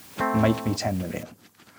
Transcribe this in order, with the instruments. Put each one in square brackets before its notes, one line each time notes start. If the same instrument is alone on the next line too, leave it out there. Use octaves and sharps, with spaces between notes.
[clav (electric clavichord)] A3 C4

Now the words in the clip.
make me 10 million.